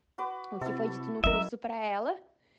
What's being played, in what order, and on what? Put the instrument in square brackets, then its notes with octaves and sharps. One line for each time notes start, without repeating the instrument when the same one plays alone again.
[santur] F#4 B4 D6
[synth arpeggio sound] C3 [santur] E4 A4
[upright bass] F#3 C#4 [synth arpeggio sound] A#4 D#5 [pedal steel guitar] E5